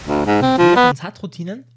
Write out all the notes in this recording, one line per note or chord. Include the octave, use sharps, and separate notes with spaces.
D2
G#2
C4
F3
B3